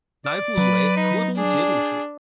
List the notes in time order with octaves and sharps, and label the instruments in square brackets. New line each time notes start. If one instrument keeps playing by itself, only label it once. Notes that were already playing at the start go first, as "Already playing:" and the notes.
[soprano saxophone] D5
[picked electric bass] F#3 [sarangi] B4
[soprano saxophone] D#4
[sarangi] D4 [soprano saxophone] G#4